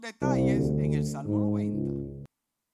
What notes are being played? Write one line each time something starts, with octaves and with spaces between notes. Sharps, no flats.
C2
D2
G#2
C#2